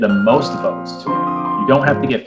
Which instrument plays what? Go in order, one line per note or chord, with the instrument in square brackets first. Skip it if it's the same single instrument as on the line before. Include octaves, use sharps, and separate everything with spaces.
[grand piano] F6
A#2 F3 C4 D#6
D3 F3 C4 C6
D#6
D6
C6
G#2 F3 G#3